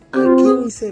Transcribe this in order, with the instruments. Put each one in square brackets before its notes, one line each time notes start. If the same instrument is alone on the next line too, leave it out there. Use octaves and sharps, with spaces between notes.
[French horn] C4 [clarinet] G4
[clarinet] F4
F4
G#4